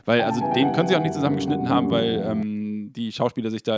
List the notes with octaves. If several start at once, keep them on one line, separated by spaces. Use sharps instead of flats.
C#3 G5
A5
E3 G3 B3 E4 G#5
G5
C#3 F#5
E3 G3 B3 E4
F#2
D3 G3 A#3 C#4
F#2 F#5
D3 G3 A#3 C#4
F2
C3 F3 A3